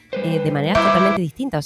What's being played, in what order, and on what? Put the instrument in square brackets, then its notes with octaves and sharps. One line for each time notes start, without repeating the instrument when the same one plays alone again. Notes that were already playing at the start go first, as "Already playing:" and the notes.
[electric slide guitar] G3 B4 C5
[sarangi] E4 [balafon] E5 [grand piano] D6 G6